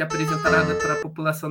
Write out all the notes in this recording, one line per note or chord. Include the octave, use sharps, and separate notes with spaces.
A4
G#4
F2 F3 A4
A4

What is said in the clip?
é apresentada para a população